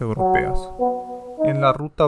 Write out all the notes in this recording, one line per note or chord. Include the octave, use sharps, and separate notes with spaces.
F#3
B3
D#4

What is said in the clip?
europeas. En la ruta